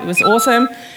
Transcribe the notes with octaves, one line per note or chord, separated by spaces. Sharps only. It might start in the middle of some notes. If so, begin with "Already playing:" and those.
D#7
E6
F6
E6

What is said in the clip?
It was awesome.